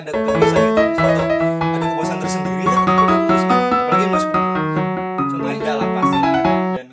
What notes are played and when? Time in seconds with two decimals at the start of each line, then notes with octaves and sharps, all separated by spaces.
0.14 A3 C#5
0.28 C#5
0.35 E3
0.42 A4
0.56 A3 C#5
0.77 E4 D#5
0.98 E3 E5
1.04 C#5
1.09 D#5
1.19 E4 C#5
1.30 D#5
1.40 E3 E5
1.61 E3 G#5
1.82 E4 A5
2.03 F#3
2.24 F#3
2.45 F#3
2.66 F#3 C#6
2.77 C#6
2.87 F#3 D#6
2.98 C#6
3.08 E4 D#6
3.29 F#3 E6
3.50 B3 D#6
3.71 B3 E6
3.92 F#3 E6
4.13 D#4 D#6
4.34 F#3 D#6
4.55 D#3
4.76 F#3
4.97 F#3
5.18 C#3 D#6
5.39 A3
5.60 A3
5.81 F#3
6.02 C#3 C#6
6.13 A5
6.23 E4 G#5
6.34 F#5
6.45 F#3 G#5